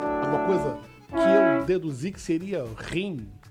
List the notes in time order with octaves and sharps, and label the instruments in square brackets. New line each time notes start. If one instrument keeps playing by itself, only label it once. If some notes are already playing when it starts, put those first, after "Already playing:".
Already playing: [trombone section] A2 F#3 A3 D4
C#4 E4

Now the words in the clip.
alguma coisa que eu deduzi que seria rim,